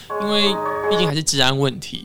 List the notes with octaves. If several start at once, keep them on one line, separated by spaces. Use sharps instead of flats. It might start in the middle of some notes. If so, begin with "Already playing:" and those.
G#3 C#5
C#5
D#4 D#5
C#5
G#3 G#4